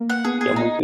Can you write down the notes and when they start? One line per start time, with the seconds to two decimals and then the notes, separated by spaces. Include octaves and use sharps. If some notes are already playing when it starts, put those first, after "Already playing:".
Already playing: A#3
0.10 F#5
0.25 B3 G#4
0.41 G#4
0.56 D#4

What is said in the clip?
Que é muito